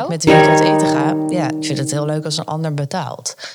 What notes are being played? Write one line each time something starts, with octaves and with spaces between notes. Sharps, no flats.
D#3 G3 D#4 C#5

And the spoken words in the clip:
uit met wie ik uit eten ga. Ja, ik vind het heel leuk als een ander betaalt.